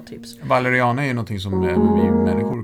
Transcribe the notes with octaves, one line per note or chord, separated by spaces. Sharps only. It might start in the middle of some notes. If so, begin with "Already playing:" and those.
Already playing: A#2
F#3
G#3
A#3